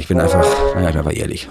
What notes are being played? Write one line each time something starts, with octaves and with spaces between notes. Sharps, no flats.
C3
E3
C#4
G#3
C#3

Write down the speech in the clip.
Ich bin einfach, naja, ich bin einfach ehrlich.